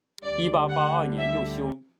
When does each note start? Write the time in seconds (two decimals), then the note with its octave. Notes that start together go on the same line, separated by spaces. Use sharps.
0.24 D2 D3 G3 D5
0.71 F#5
1.19 E5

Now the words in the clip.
一八八二年又修